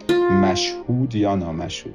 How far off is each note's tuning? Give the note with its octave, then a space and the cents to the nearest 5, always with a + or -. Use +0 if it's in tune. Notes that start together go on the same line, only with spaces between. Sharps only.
F4 +10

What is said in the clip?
مشهود یا نامشهود.